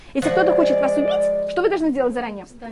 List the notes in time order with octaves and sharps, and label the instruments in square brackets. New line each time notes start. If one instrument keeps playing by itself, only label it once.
[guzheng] F3 F#4 [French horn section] G#3 D5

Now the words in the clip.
Если кто-то хочет вас убить, что вы должны делать заранее?